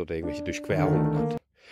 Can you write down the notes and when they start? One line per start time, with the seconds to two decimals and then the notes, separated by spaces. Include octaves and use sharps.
0.23 D4
0.69 D#3
0.77 D3
0.85 D#3
0.93 A3
1.17 A#3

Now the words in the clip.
oder irgendwelche Durchquerungen hat.